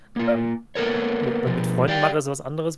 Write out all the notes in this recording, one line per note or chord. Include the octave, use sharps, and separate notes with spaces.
A#3 F4
A#3 B3 A4 A#4 C#5
B2 F3
G4 D5 F5 G5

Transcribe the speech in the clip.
ähm, mit, mit Freunden mache, ist was anderes.